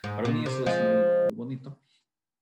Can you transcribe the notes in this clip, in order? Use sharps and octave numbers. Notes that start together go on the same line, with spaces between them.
G#2
A#2
C3
F3 G#3